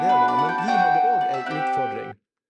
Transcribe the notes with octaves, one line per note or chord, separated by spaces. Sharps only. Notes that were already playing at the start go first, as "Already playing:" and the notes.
Already playing: B3 D4 F#4
B4
D5
F#5
G5
A5
B3 D4 F#4 G5
D5
E5
C4 G4 F#5